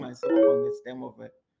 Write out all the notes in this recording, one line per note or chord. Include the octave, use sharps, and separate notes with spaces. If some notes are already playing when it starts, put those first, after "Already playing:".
B4
E4
C#5
G#4